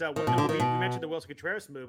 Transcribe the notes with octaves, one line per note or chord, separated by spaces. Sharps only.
D#3
B2
D3
D#3
B2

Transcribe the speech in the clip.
Uh, what the, we, mentioned the Willson Contreras move.